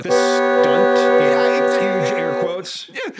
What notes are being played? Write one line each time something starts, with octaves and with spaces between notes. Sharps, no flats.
B3 G4 B4 C#5